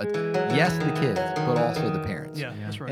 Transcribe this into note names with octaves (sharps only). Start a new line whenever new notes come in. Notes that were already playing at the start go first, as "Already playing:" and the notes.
Already playing: G#3
E3
F#3
E3
E3
D#3
E3
F#3
D#3
E3
D#3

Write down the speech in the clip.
It's, yes, the kids, but also the parents. Yeah, that's right.